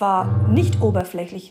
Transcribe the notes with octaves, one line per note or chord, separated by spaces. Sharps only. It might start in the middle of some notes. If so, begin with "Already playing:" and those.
G2 A#2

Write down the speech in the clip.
war nicht oberflächlich,